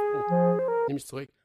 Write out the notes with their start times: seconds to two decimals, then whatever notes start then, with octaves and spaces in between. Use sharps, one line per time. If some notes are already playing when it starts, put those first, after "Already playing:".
Already playing: G#4
0.29 F3
0.59 C5
0.68 A#4